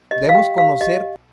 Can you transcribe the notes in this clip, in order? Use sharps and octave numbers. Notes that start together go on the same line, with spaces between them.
G4 D#5
F5
G4 G5
G4 F5
G4 D#5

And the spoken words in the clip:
debemos conocer